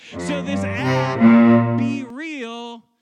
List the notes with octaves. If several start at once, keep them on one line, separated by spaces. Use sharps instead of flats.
F2
G2
C3
A#2